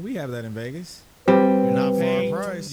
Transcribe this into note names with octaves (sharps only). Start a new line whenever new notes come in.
G3 C4 B4